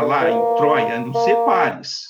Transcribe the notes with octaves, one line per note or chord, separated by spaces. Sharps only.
D3
E3
A#3
A#3